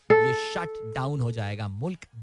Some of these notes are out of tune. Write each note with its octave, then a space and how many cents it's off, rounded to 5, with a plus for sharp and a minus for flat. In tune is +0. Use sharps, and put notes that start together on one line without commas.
A4 -5